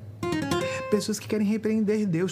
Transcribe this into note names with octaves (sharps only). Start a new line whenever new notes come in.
F4
D#4
C#4
F4
C5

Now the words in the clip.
Pessoas que querem repreender Deus.